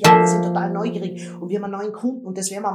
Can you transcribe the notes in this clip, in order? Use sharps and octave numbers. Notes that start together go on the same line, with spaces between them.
F3 A#3 E5